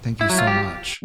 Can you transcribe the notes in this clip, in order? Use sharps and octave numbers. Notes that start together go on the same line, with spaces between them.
E4
F#3
F4
G4